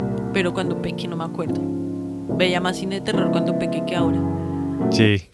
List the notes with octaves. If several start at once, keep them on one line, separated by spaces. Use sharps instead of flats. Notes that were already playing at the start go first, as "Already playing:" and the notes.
Already playing: C2 A#2 G3
D3 F3 A#3 D4
G#2 F3 G#3 C#4 F4
C2 C3 E3 G#3
C#3 F3 G#3 B3 E4
F#2 C#3 E3
A#2 F#3 A3 C#4 F#4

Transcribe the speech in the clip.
Pero cuando pequé no me acuerdo. Veía más cine de terror cuando pequé que ahora. Sí.